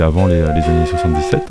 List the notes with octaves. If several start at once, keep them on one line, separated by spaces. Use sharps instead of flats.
C5
F5
F#4
F5
G5